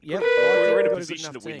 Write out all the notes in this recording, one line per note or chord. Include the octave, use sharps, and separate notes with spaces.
A#4 B4
D5
D5
A#4